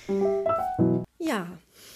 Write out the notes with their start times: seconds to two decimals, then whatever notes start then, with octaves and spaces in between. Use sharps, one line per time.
0.09 G3
0.21 G4 E5
0.46 E5 E6
0.58 F#5 G5
0.78 B2 E3 F#3